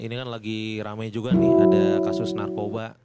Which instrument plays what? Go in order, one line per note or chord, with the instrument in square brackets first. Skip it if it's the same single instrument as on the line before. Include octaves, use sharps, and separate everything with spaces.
[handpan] F#3 E4